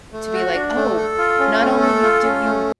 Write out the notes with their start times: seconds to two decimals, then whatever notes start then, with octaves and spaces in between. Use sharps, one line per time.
0.13 A3
0.33 F#4
0.54 D4
0.75 A3
0.96 A4
1.18 F4
1.39 C#4
1.60 A3
1.81 A4
2.03 F4
2.24 C#4
2.44 A3